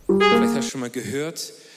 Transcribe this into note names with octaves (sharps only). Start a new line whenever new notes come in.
G3
G#4
A#3